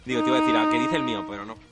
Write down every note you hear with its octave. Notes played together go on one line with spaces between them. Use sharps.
D#4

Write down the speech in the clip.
Digo, te iba a decir, ¿a qué dice el mío? Pero no.